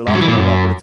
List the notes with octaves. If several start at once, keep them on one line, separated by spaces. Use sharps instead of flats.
G#2
F#3
E3
A#2
F#2